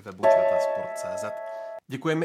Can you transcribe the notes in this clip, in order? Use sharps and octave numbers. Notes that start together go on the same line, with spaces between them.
C#5 D#5 E5 A5